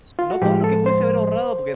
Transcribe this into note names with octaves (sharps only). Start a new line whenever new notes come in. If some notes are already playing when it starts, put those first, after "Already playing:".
F4
F#4
A2 F3 G#3 G4
A4
C5